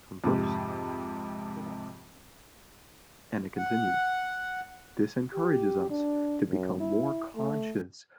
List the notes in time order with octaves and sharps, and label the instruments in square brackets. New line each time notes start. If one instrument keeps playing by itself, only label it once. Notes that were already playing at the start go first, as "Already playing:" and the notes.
[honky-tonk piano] F2 G#2 C3
[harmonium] F#5
[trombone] G4
D4
F#2
E4
A3